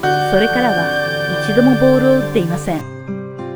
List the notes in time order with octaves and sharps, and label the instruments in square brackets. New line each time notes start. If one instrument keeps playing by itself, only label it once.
[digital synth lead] D3 [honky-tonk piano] F#4 [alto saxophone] D5 [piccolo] G6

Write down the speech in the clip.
それからは一度もボールを打っていません。